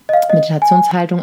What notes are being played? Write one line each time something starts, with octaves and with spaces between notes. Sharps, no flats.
D#5
F5
D#5
G#5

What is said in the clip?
Meditationshaltung.